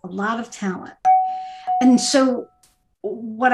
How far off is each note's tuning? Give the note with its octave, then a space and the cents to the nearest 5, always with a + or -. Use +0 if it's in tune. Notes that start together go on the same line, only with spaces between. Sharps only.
F#5 +20
F#5 -10
E6 -5